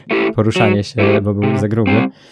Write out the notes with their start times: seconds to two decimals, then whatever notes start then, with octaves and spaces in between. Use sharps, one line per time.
0.11 A3 E4 G4
0.56 F#3
1.00 A3 E4 G4
1.43 C3
1.87 G3 C4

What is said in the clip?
poruszanie się, bo był za gruby.